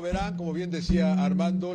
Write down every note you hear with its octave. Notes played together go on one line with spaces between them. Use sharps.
F#3
F3
F#3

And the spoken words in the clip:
verán, como bien decía Armando,